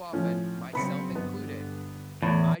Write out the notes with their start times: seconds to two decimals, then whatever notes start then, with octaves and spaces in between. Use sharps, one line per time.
0.12 A2 F3 C#4
0.73 C#3 F#3 B3 C4 B5 C#7
1.15 G2 D3 B3
2.22 E2 A2 E3 A3